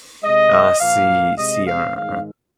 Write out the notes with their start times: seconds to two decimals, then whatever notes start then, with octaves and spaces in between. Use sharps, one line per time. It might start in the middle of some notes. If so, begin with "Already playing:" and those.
0.23 C3 G#3 D#5
0.80 A#2 F3 A#3 F5
1.38 C3 G#3 D#5
1.67 F5
1.96 G#2 D#3 G#3 F5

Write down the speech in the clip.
ah, c'est c'est un, un